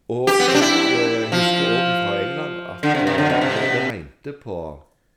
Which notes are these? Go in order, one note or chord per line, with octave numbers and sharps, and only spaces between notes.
G4
B3
C4
D4
E4
F3
D3
C3
C3
D3
B2
C3